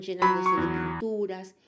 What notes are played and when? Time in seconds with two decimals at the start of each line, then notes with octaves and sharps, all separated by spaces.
0.22 F#3 B5
0.46 C#6
0.57 E2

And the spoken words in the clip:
llenándose de pinturas,